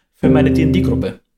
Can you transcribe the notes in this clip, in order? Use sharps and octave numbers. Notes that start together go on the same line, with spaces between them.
E2 C3 G3 C4